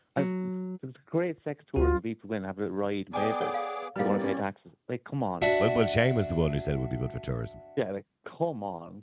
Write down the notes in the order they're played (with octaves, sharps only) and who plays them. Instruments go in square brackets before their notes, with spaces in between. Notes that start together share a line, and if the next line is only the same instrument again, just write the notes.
[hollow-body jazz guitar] F#3
[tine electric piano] D2 F#4 [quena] F4
[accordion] B3 G#4 D6 [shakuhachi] D5 [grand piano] G5 G#5
[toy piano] A4 C#5 F#5
F5
[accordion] A2 D5 [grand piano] G3 A#3 B3 [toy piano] B4 F5
[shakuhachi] C#4
[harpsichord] D4 F#4 E5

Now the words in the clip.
and great sex tourism. People go in and have a ride and pay for it. You're going to pay taxes. Like, come on. Well, well, Shane was the one who said it would be good for tourism. Yeah, like, come on.